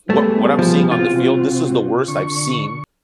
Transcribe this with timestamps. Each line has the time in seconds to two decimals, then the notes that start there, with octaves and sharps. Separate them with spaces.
0.10 G3 A3 B3 G#4
0.59 F3
0.91 C3 C4 F4 F#4
2.08 D3 C#6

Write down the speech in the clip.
what what I'm seeing on the field. This is the worst I've seen